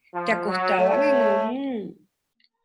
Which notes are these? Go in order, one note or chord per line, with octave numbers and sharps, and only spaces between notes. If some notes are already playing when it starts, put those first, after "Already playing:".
F3
F#3
A3 C#5
D5
C#5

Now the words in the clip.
te acostaban en un,